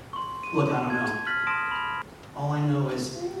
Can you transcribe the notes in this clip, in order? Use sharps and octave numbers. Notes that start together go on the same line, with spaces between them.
C6 C#6
D#7
A5 G#6
F6 F#6 A6 B6 F#7
A5 C6 D#6 A#6 D7 E7
B5 F#7